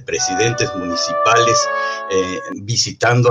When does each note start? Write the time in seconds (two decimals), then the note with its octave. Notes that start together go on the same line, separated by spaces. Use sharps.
0.16 B3 D4 F#4 F#5
0.51 D5
0.88 B3 E4 D5
1.58 A3 C#4 F#4 C#5
1.93 C#5